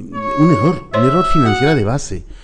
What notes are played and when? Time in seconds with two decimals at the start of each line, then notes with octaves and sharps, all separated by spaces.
0.15 C#5
0.94 C5 C#5 E5 C6
1.45 F#4 F#5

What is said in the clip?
un error, un error financiero de base